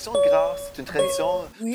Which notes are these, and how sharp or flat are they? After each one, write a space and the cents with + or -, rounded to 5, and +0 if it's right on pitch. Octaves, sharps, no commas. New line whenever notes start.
C#5 +40
C#5 -15